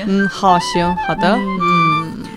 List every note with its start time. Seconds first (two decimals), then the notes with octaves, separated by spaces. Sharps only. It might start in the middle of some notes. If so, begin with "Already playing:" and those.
0.18 G6
0.47 A5
0.60 B5
0.74 A5
0.96 A5
1.03 G5
1.17 A5
1.31 B5
1.46 C6
1.59 D6